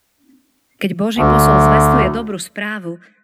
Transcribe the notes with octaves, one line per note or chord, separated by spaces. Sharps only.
D2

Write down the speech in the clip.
Keď Boží posol zvestuje dobrú správu,